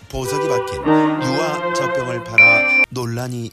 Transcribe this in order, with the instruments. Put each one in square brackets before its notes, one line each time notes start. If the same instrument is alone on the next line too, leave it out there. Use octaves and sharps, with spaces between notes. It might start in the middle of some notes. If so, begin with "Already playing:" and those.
[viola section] G4 B4
D#3 D4 A#5
F3 C5
[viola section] C4 D4 D5 [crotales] D7